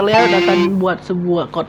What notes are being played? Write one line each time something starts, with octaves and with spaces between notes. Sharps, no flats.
F4 A5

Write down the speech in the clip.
Leon akan buat sebuah